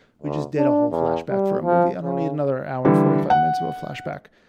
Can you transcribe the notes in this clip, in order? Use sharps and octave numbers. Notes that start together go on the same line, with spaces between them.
D2
D4
E2
G3
F3
C#3
D3 E3 G3
F#5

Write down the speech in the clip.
we just did a whole flashback for a movie. I don't need another hour and 45 minutes of a flashback.